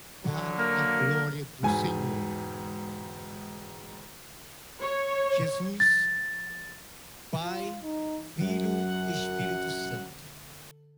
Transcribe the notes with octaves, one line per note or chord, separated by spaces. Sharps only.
D3 F#3
A#3 A#4
E1 G#2 G#5
C#5
A6
F4
D#4
F#2 F#5